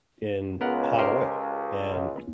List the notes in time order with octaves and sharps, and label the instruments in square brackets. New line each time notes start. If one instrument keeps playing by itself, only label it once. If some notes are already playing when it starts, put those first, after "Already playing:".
[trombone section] C#2 [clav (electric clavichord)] B3 A#4 F#5
[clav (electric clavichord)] G4 A#4 C5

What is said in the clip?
in hot oil and